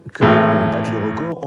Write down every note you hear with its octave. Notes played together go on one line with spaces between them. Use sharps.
G#1 A2 E3 G#3